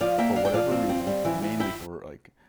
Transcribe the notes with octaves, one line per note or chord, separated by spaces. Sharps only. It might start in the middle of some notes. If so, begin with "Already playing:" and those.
F3 D5 F5
A#3 E5 G5
D4 F5
G5
F3 D5 F5
C4
C4
G3
E3
E3
E4 E5 G5